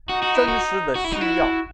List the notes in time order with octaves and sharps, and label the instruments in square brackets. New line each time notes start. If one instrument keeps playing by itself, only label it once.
[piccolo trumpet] D#4 [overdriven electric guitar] F#4
[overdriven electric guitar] F#4
E4
F#4
F#4
E4
[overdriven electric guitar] D#4 [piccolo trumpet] F#4
[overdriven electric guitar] E4